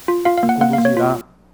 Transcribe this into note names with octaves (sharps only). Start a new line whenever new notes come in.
F4
F4 F5
F5
A#3
F#5
A#3 F#5
F5
A#3
C#5
F4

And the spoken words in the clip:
e conduzirá